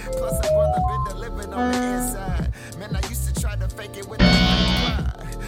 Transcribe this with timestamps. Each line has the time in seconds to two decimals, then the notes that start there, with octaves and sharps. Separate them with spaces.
0.06 C5
0.23 E5
0.43 D#5
0.65 F#5
0.84 C6
1.56 B3
4.19 F#1 B1 E2 F3 A3 F#5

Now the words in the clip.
Plus, a brother been delivered on the inside. Man, I used to try to fake it with that fake pride.